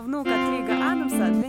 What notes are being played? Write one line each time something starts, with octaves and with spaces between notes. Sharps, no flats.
C4 F4
C4 F4
A3 D4